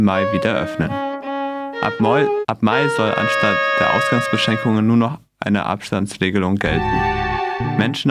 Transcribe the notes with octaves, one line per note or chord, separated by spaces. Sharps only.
C#5
D#4
C#4
C#4
A#4
G#4
A#4
C#5 D#5
D1 G#2 F#4 G4 A5
A#2 D3